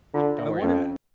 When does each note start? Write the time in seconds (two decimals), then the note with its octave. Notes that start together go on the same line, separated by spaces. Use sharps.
0.14 D3 F4
0.38 E5
0.62 F2 C#4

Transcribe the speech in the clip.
don't I worry wanted, about it.